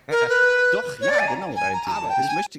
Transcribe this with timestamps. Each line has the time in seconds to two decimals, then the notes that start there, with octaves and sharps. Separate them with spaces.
0.11 A#4
0.29 B4
1.01 C#5
1.10 D5
1.19 G#5
1.28 A#5
1.56 G#5
1.74 A#5
1.87 A#5
1.92 A5
2.09 G5
2.28 G#5